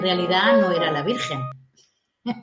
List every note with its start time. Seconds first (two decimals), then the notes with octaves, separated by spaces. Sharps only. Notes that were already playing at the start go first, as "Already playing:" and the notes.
Already playing: G#4
0.13 B2 A3 C#4
0.43 C#5
0.74 E2 C#3 G#3 D#4 D#5
1.04 D#5